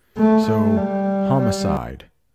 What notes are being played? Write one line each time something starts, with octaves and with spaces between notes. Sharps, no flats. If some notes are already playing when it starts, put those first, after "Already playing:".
A3
A3
G3
G3